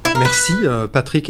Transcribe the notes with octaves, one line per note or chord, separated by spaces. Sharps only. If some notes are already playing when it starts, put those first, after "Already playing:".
E4
A#4
B4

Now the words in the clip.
Merci euh, Patrick.